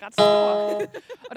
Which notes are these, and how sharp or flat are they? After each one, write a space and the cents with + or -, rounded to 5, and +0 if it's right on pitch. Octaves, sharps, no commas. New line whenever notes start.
G#3 +0 E4 +45